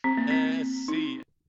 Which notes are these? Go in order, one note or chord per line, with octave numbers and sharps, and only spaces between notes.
C4
A#3
C4
D#4